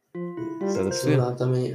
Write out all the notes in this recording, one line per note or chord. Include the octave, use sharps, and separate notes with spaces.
F3 F4
E4
G3 F4
A#4
C5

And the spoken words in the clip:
Estás a perceber? Isso é verdade também.